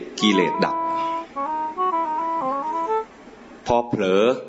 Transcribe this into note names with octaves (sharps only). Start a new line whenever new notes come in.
F#4
E4
D#4
E4
C#4
D#4
F#4
E4
D#4
E4
C4
C#4
D#4
E4
A4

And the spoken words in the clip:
กิเลสดับพอเผลอ